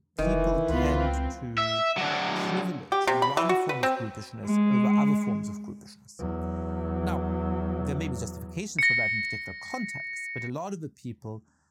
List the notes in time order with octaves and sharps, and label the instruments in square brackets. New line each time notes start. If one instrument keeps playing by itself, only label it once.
[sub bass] F1 [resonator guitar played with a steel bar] D#3 [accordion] E3
[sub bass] C#2 [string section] B3 F4 B4
[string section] C4
[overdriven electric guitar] E5
F#3 D4
[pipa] G4
C3
B5
E3
F#4
B4
C4
[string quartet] G#3
[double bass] E2 F#3
[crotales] A#6 C#7